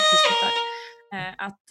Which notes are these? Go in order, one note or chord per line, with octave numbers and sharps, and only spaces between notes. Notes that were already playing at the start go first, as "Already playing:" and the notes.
Already playing: D#5
A#4